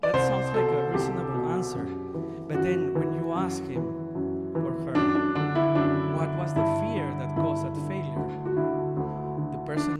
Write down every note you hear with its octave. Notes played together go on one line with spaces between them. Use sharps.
D5
C2 C5
B2 A4
C2 G4
B2
F#2
E3
F#2 F#4
E3
F#2
E3
F#2
E3
F#2 D4
D4
D3 D4
E4
F#2 D4
D3
G2 E4
D3
G2 E4
D3
D2
F#4
D3 E4
D2
D3
D4